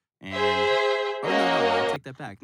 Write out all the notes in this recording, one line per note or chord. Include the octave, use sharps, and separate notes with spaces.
G#4 C5 E5
A#3 C#4 F#4 A#4 D#5